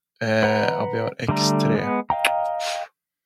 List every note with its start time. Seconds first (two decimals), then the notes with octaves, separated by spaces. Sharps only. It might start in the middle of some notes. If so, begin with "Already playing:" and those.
0.43 B4 F#5 A#5
1.28 D3 G3 A3 A#5
1.75 G#3 B3
2.10 D#5 F5 G5 A#5